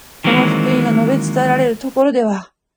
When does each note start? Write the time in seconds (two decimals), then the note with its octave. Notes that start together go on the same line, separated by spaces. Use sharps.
0.24 D#3 E3 F#3 G#3 A#3 C4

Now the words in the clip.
この福音が述べ伝えられるところでは、